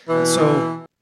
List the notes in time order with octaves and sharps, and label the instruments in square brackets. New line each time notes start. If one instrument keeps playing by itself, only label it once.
[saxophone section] B2 E3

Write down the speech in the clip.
So